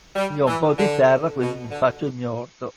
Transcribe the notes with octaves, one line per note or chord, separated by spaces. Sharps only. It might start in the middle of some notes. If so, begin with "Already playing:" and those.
G3
E3
D3
B2
D3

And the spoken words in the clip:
Io ho un po' di terra, quindi mi faccio il mio orto.